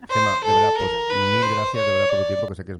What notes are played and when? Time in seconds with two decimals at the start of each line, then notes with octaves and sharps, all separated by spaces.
0.10 C5
0.44 A4
0.77 A#4
1.10 B4
1.43 C5
1.76 C#5
2.09 D5